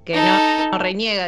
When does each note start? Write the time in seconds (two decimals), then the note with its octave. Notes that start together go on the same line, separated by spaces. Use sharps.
0.13 D#4 A4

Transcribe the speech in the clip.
que no, reniega